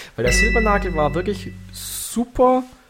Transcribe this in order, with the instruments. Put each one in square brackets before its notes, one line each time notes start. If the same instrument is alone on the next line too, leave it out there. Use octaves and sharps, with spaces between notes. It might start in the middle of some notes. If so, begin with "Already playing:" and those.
[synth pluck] G1 F#3 B6 E7